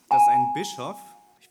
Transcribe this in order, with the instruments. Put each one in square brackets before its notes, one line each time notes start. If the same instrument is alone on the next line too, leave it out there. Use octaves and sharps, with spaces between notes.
[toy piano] G#5 A#5